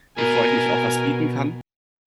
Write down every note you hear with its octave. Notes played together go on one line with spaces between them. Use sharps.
B2 A#4 G#5